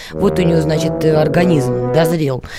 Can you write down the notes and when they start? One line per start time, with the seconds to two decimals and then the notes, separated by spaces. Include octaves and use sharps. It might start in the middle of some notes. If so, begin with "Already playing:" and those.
0.12 D#2
0.72 E3
1.06 F#1
1.38 B2
1.79 B3